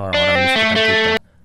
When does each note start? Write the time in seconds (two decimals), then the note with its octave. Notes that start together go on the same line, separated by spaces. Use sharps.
0.14 D4
0.35 C4
0.56 A3
0.76 A3